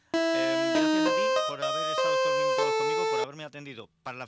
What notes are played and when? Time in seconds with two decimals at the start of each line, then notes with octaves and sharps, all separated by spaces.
0.14 E4
0.75 D#4
1.06 C5
1.36 D#5
1.62 D#5
1.98 C5
2.58 A4